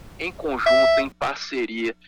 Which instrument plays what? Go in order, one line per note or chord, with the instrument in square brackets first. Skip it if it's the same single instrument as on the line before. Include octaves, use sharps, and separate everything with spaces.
[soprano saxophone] E5